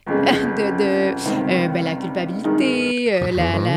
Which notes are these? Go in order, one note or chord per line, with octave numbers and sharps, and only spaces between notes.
G1 F2 C#3 G#3
C#2 C3 D#3 G3 C4
G2 D#3 G#3 D#4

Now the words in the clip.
de, de euh, ben, la culpabilité, euh, la,